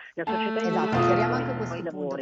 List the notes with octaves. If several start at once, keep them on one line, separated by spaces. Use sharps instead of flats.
A3 A5
E1 F4 D#6